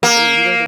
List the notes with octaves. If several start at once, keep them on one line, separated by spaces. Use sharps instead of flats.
A#3